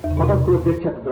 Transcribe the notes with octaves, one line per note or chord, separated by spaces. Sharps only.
E2
C#3
B2
C3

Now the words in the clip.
হঠাৎ করে দেখছে